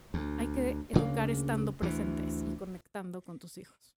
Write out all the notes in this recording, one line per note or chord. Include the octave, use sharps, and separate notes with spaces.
D2
D2 C#3 A#3
D2 E3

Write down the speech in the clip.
hay que educar estando presentes y conectando con tus hijos.